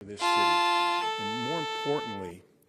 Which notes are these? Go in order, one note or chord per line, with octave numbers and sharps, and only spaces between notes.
F4 A5
A4